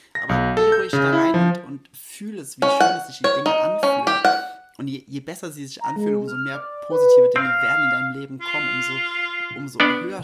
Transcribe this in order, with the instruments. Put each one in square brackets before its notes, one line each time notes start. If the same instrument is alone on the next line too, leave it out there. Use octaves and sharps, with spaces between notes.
[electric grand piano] A#6
B1
A4
G6
C#3
E4
F3
[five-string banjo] C#4
F#5
C#5
D#4
C#4
G4
F#5
[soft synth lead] A#5
G#3
F6
D5
B4
[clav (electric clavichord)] C4 [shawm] F5
[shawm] F4
[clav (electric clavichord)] B3 D4 D5